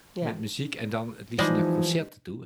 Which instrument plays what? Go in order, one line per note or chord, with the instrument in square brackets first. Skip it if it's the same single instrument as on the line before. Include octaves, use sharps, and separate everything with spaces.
[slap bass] E3 [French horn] F3 [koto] G3 G#3 [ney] D#4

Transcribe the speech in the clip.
Ja. Met muziek en dan het liefst naar concerten toe.